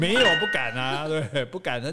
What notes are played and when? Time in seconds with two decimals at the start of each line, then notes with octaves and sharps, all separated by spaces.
0.16 F#6
0.20 F7
0.25 A#6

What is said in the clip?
没有，不敢啊，对，不敢的。